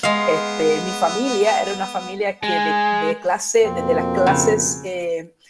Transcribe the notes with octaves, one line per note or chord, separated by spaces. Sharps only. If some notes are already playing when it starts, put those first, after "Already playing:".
G#3 B3 F5
G#3 G#5
F2 B2 A#3 C4
C#3